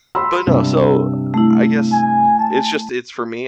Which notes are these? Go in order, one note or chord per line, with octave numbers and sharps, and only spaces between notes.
B5 C6 E6
G2 C3 D4
A3 E4
G#5
A5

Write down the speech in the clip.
But no, so I guess it's just it's for me.